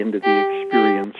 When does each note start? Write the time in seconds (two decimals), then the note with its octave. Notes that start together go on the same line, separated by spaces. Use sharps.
0.23 G4
0.71 G4